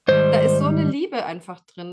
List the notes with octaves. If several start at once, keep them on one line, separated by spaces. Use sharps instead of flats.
G#2 D#3 G3 C5